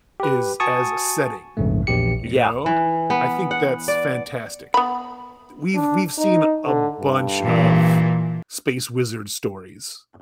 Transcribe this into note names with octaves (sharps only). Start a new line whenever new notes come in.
G4 B4
F#4 G#5 A5 C#6 D#6
A#1 F2 G#2 C#3 A3
A#1 E2 G4 C#7
E3
B3
F#5
D5
B3 B5
D4
D#4
D3
G2
A#2 E3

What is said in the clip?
is as a setting you Yeah. know i think that's fantastic we've we've seen a bunch of space wizard stories